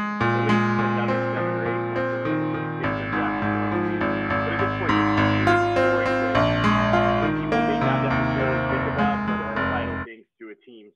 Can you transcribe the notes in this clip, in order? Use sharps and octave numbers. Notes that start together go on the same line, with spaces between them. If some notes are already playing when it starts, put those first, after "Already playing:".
Already playing: G#3
A#2
G#3
A#2
C4
F3
A#2
C4
D#3
D#3
G#1
G#2
G#2
F3
G#1
G#1
G#1
G#2
G#1
F4
C4
C4
A#1
G#3
F4
D#3
A#3
C3
D#2
C4
F1
G#3
G#3
F1